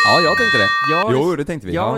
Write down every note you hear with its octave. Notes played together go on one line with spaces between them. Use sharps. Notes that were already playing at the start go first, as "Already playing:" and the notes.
Already playing: D6 A#6
G6
D6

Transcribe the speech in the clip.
Ja, jag tänkte det. Jag, Jo det tänkte vi jag har ja.